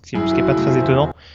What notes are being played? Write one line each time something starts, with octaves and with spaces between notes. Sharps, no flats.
F#2 E4 G#4
F#4
C#3 F#3 A3 E4 G#4
G#4 C5
E2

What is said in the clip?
qui, ce qui est pas très étonnant,